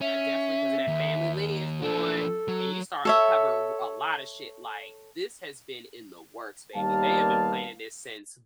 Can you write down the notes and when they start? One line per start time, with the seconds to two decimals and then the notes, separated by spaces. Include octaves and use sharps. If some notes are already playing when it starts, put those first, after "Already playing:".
0.01 C#4 E5
0.87 D#2
1.82 F3 D4 A4
2.48 F#3
3.05 A4 C#5 E5
6.75 D#2 G3 A#3 B3 F5 A5